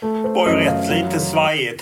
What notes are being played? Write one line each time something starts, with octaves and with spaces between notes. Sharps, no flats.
A3
C5
F#2 D#5
F5
F#3 F5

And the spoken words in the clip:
var ju rätt lite svajigt.